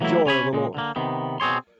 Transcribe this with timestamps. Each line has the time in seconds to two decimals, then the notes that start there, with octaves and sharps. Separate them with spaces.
0.01 E3 F#3 A3 A#3 E4
0.25 C3 C#4 G#5 B5
0.53 A#2 G#3
0.74 D3 A#3
0.96 C3 D#3 B3
1.40 B2 C4 G#4 C#5 C6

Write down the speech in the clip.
joy of the Lord.